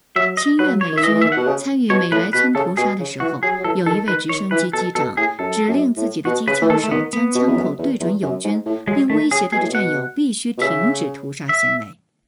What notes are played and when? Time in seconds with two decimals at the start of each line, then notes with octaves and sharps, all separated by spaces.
0.15 F#3 E5
0.37 D#5
0.59 F#3 B4
0.81 C#5
0.92 D#3
0.98 E5
1.03 E3 D#5
1.15 E3
1.21 D#3 E5
1.32 F#5
1.37 B2
1.47 C#3
1.90 B2 C#5
2.11 A2 B4
2.33 B2 B4
2.55 C#3 A4
2.77 B2 G#4
2.99 C#3
3.20 E3 F#4
3.43 F#3 G#4
3.59 F#3
3.64 E3 A4
3.86 D#3 A4
4.08 D#3 B4
4.29 D#3 C#5
4.51 E3 B4
4.73 B2 A4
4.95 B2 A4
5.17 A2 G#4
5.39 F#2 A4
5.68 F#2
5.97 A2
6.25 B2 F#4
6.47 C#3 B4
6.61 E3
6.69 D#3 A4
6.84 A3
6.91 D#3 B3
7.13 B3
7.35 B2
7.47 E2
7.56 F#2
7.78 E2
8.00 E2
8.22 F#2
8.44 G#2
8.65 A2
8.87 F#3 G#3
9.09 D#3 A3
9.31 C#3 G#4
9.52 B2 G#4
9.61 A2
9.69 B2
9.75 F#5
10.57 B2
10.61 C#3 E5
11.49 E5